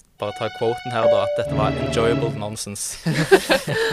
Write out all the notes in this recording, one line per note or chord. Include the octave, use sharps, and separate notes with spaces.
F#5
D5
D#2 C#3 E5